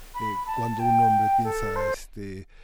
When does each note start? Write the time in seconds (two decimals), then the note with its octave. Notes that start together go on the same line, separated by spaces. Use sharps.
0.14 B5
0.47 A5
0.79 G5
1.44 A4
1.76 C5